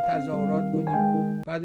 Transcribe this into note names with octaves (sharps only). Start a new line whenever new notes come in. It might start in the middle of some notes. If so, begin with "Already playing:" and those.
Already playing: F5
C4
G3
D#3
D#3
G#5
G#3 G5
D#3